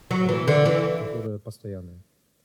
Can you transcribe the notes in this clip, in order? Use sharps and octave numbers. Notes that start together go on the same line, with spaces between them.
F#3
E3
D3
E3